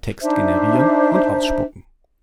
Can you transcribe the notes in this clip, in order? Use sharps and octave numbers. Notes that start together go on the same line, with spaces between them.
D4 D#4 C5 E5